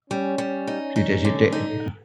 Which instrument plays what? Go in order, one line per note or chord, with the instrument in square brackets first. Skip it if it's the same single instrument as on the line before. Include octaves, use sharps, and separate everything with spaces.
[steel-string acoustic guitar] G3 [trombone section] C#4
[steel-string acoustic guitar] G3
D#4
D#4
D3
D#4